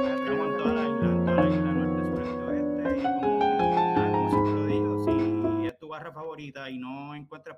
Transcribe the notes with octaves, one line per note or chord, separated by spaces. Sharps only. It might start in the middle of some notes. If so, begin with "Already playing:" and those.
Already playing: C4 C#5
G#3
A#3
F2
C5
D#3 C#5
B3
B3
D4
C#4 C5
F#5
G#3 G#5
G5
F3 G#5
A5
G#2 A5
A#5
G#2 B5
G#2
E4
E4